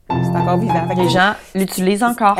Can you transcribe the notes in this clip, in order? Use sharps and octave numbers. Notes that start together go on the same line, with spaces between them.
F2 C3 F3 A5
A5
G#5
C3 E3 A#5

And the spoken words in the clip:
c'est encore vivant. Fait que, Les gens l'utilisent encore.